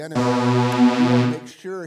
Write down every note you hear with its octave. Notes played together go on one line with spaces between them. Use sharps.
B2